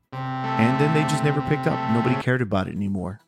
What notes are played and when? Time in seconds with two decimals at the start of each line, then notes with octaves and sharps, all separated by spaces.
0.13 C3
0.44 A3
0.75 C3
1.08 C3
1.39 C3
1.71 A3
2.03 C#3